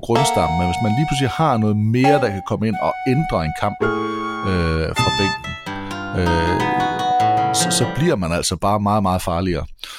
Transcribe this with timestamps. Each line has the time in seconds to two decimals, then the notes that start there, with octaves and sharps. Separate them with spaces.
0.15 A#3 A4 E5 F#5
2.04 C#4 G5
2.73 F#5
3.80 A2 G#4 C#6 F6
4.96 C2 A5 D#6 C7
5.44 E5
5.66 G2
5.91 F4
6.26 D#4
6.47 G#4
6.60 B3
6.80 F#4
6.99 F#4
7.20 A2
7.37 C#3
7.60 F3
7.81 G3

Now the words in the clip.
grundstamme, men hvis man lige pludselig har noget mere, der kan komme ind og ændre en kamp øh, fra bænken, øh, så, så bliver man altså bare meget, meget farligere.